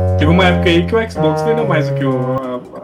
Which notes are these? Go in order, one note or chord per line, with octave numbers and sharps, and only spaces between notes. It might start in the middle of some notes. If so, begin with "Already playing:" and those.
Already playing: F#2
F2
D#3
C#3
C3